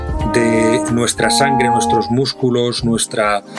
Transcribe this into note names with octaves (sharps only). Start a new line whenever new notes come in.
F#2 A2 D#4
A#3 G#5